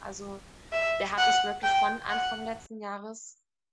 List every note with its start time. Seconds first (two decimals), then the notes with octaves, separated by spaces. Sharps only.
0.72 E5
1.18 F#5
1.63 G5
2.09 F#5